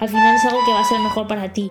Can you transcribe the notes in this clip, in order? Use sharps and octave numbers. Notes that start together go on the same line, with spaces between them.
A5
B5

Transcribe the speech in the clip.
Al final es algo que va a ser mejor para ti.